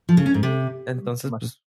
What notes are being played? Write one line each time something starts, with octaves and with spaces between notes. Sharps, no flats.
F3
C#3
C#4
G#2
C3